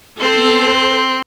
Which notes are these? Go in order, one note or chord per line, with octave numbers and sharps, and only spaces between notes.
C4 A4 C5